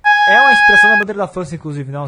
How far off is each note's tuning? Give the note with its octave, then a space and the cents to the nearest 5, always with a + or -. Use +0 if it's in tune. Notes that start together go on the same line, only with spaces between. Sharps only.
G#5 +0